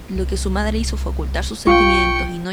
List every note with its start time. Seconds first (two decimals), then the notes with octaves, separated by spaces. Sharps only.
0.16 C2
1.67 B1 F4 G5 C#6 C#7